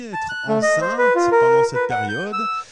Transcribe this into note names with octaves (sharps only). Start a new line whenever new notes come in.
A5
F#6
A3
D#5
C5
B4
F4
A#4
B4
F#5
G6
E6